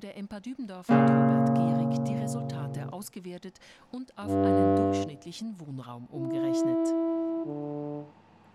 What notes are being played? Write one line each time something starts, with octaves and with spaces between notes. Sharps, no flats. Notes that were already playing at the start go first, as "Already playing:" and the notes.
A#2 C#3 A#3
G2
E4
D3